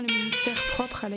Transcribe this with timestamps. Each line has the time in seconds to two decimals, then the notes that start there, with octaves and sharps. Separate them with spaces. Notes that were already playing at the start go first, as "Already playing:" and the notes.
0.09 A#4
0.33 B4
0.57 C5